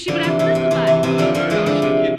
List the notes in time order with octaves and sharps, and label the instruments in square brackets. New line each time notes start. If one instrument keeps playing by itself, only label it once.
[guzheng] D3 F3
C3 E3
C3 E3
C3
C3 E3
C3 E3
C3 E3
D3 F3
D3 F3
E3 G#3
D3 F3
C3